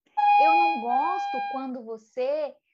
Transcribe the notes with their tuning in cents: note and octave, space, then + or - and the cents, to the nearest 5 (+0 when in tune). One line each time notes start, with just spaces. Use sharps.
G#5 -20
G5 +45